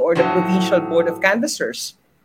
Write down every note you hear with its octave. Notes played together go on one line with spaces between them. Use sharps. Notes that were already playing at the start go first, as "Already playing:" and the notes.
A2 F3 F#3